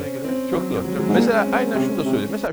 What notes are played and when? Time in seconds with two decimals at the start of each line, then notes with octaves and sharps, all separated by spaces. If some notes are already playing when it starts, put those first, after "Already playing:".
Already playing: C#4 C5
0.25 C4
0.54 F#3
0.84 F#3
0.92 G#3
0.99 F#3
1.09 G#2
1.14 A#2 G#3
1.32 C#4
1.45 C4
1.75 C3 C#4
2.05 C3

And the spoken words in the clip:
Güle güle. Çok doğru. Şey Mesela yok. aynen şunu da söyleyeyim. Mesela